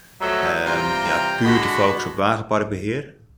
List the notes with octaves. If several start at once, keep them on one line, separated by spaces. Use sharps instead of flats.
F3 F#3 A3 A4 D#5 E5
C3 E3 G3 F4 G5 A#5
D3 G#3 F#4 D#5 A5 B5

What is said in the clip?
um, ja, puur te focussen op wagenparkbeheer.